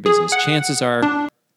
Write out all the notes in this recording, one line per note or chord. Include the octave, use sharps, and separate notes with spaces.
G#4
F#5
D4